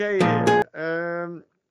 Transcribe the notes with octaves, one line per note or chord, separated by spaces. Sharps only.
A#2 F3 G#3
G#4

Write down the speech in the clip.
eh,